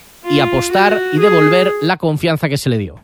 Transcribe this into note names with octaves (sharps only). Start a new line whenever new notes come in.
F4
F#4
G#4